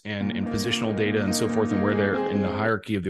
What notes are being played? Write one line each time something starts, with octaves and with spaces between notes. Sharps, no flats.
A#2
A#3 D#4
A#2
A#3 D#4
A#2
A#3 D#4
A#2
A#3 D#4
G#3
C4 G#4 C5
G#3